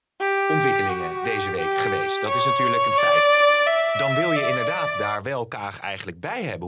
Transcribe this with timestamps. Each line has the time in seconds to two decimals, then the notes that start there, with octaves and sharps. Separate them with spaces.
0.20 G4
0.89 F#4
1.24 G4
1.58 G4
2.28 C#5
2.97 D5
3.67 E5
4.36 D5